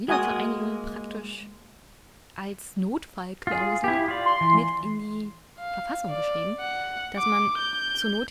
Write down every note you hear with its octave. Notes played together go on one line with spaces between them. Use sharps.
G#3 A#3 F#4 G#5 D#6
F4 G#4
E4 G4
F4 D5
C6
E3
F5
D5
F#5
D6
G6